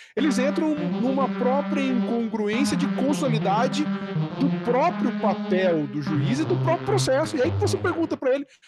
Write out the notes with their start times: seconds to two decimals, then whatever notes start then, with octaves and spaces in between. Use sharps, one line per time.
0.18 G3
0.77 F3
0.91 G3
1.06 G3
1.21 G3
2.53 G#3
2.73 F3
2.83 G3
3.08 G3
3.12 F3
3.27 D#3
3.41 F3
3.57 G3
3.72 G3
3.86 G3
4.01 G3
4.15 D#3
4.30 F3
4.90 G#3
6.07 G3
6.15 C3
6.22 C#3
6.36 C3
6.45 A#2
6.51 C3
7.25 G#2
7.45 G2
7.64 G#2
7.84 G2